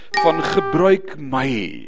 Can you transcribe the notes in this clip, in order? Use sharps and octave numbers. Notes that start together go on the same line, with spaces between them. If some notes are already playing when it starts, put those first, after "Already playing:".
G4 G#5 A#6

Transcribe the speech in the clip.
van gebruik my